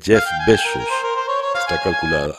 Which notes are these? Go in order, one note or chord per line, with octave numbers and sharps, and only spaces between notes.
F5
G5
G#5
G5
A#4
A#4
C5
A#4
C5
C#5
C#5
F5
G#5
G#5